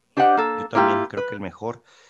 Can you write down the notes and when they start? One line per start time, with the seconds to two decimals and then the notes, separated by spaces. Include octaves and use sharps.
0.17 D4 G4 C5 D#5 F#5
0.37 A#3 A4
0.75 A#3 E4 F4 G4
1.17 B4